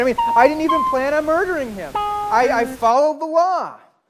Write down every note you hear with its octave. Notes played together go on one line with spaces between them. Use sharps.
A#5
C6
G#4
C4